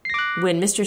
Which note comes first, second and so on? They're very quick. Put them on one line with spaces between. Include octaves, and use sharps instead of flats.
C7 A#6 D6 F#6